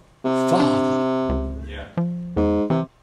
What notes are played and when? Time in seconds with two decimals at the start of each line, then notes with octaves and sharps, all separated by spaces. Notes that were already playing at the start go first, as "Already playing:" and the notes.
0.25 C3
0.60 D4
1.29 C#2
1.97 F3
2.36 E2 G#2
2.70 C3 E3